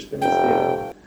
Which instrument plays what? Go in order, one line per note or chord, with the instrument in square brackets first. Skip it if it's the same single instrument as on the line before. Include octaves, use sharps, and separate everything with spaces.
[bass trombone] F1 [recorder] G5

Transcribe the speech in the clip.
12 ילדים.